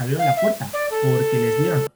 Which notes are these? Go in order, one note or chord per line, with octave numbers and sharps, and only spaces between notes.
F5
E5
D5
A4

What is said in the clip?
abrieron la puerta porque les dieron